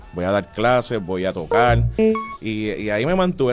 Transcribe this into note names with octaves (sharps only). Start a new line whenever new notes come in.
A#4
A#1
A3
C#6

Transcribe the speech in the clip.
Voy a dar clases, voy a tocar y, y ahí me mantuve.